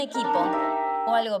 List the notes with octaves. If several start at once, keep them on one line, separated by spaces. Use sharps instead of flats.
A#4
D4
D#4
G4
E5